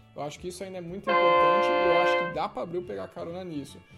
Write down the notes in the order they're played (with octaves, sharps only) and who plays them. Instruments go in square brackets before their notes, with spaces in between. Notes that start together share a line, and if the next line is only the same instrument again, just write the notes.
[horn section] D4 F4 C5